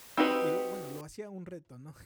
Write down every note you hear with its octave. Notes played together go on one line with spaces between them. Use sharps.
C4 D#4 F#4 G4 B4